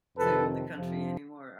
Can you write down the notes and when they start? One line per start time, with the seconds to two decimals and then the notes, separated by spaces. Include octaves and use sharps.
0.17 F2 C3 D#3 A4 B4
0.76 F2 C3 F3